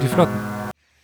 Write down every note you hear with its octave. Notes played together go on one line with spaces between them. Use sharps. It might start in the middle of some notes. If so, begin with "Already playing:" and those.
Already playing: B2
G#2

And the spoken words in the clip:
die Flotten.